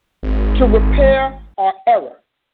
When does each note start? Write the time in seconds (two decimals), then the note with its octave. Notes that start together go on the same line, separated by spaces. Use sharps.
0.23 G#1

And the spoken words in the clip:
to repair our error.